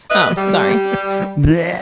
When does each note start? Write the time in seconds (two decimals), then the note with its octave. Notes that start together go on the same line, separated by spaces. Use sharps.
0.11 B4 D#5 E5
0.38 G3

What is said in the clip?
Oh, sorry.